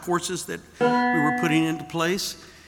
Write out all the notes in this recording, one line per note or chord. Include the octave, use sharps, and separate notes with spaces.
B3